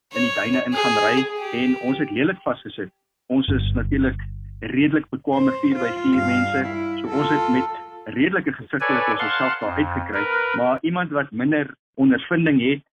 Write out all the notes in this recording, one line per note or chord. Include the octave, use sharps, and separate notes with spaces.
C#5
G#4
G4
G1
C5
F4
G2 F5
E4
F4 A4
A4 B4 C#5 D5 G#5
F5 F#5 A5 C6
F2
A#4 B4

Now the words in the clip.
in die duine ingaan ry en ons het lelik vasgesit. Ons is natuurlik redelik bekwame 4x4 mense, so ons het met redelike gesukkel het ons onsself daar uitgekry, maar iemand wat minder ondervinding het